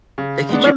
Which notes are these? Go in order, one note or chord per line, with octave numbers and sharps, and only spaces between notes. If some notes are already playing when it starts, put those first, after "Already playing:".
C#3
G#3 B3 D4